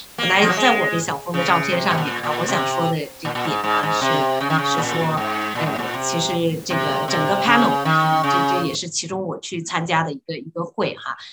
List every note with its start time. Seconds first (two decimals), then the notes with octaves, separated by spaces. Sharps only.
0.18 A#3
0.42 F3
0.50 F#3
0.57 G#3
1.34 C#3
1.72 C3
1.91 G#2
1.98 A#2
2.23 A#2
2.48 C3
3.25 A#2
3.35 A#2
3.44 G#2
3.64 G#2
3.83 G#2
4.02 C3
4.41 C#3
4.50 D#3
4.58 C#3
4.78 A#2
5.17 G#2
5.55 A#2
5.66 G#2
5.78 A#2
5.94 C3
6.70 C3
7.08 C3
7.47 C#3
7.85 D#3
8.23 C#3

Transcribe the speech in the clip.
本来在我给小峰的照片上面哈，我想说的这个点呢是是说，呃，其实这个整个 panel 就是这这也是其中我去参加的一个一个会哈，